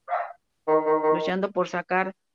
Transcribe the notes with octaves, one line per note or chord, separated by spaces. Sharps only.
D#3
D#3
D#3